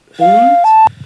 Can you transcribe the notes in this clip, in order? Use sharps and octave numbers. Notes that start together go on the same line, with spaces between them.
F5
A5